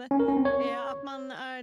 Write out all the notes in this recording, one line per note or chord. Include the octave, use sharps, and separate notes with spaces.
C#4
A#4
C#4
C4
C#5